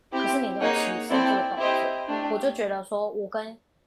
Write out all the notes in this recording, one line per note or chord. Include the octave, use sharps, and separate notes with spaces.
C4 E4 G4
A#3 D#4 G#4 C#5 F#5
C4 E4 A4 D5 G5
E4 G4 C5 D#5 G5
A3 D4 G4